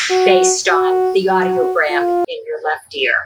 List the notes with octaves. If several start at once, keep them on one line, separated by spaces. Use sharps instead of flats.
F#4
F#4
F#4
F4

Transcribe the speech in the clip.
based on the audiogram in your left ear.